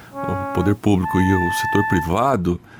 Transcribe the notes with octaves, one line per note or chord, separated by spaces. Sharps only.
C#4
A5